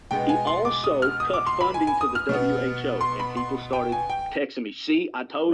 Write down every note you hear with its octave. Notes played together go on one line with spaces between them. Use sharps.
B2 G#3 B3 G5
G#5
C6
D6
D#6
F6
D#6
D6
C6
B5
G#5
G#5
D#6
F6
B2 B3
C6
B5
C6
G5
G#5
G5